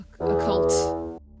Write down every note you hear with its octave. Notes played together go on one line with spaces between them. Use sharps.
E2